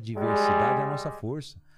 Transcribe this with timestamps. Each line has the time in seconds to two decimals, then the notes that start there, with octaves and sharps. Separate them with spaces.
0.16 G3 G#3